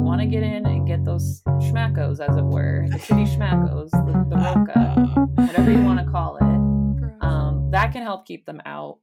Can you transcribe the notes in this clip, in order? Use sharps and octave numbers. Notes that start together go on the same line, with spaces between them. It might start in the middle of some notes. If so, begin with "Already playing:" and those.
Already playing: F#2 C#3 B3
F#2 C#3
F#2 C#3
F#2 C#3
D#2 C#3 G#3
F3
D#2 C#3 F3
F#3
F#3
G#3
D#2 C#3 A#3
B3
C#4
B3
D#2 C#3 B3
A#3
B3
C#2 C#3 G#3
C#2 C#3